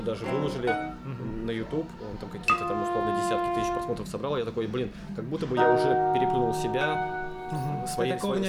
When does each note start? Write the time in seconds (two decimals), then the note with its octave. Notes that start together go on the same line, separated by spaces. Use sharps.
0.24 F#3 C4 E4
0.67 D#4 F#5
2.48 F4 D#6 E7
5.57 D#4 F#4 A#4
6.81 F#5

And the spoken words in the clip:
даже выложили на YouTube, он там какие-то там условно десятки тысяч просмотров собрал. Я такой, блин, как будто бы я уже переплюнул себя, своей, Ты такого своей-